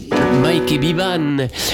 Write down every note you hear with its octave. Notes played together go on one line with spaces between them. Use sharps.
B2 F#3 B3 D4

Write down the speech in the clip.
Mike Biban,